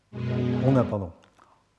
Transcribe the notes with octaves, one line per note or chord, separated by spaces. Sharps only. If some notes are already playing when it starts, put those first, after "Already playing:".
F#2 B2 G#3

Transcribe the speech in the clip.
On a, pardon,